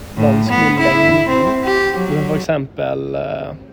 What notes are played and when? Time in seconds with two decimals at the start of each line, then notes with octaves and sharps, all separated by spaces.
0.17 A2
0.49 B3
0.79 E4
1.28 C4
1.64 G4
1.96 F#3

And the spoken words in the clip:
vanskelig i lengden. Men for eksempel eh,